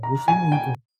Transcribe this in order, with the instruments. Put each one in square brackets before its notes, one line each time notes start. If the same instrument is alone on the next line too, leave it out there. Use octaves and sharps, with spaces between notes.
[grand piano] A#5
G#5
G5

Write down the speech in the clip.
Eu gostei muito